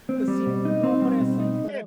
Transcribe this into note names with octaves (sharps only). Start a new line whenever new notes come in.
C4
G3
B2
D#4
C4
G3
B2
D#4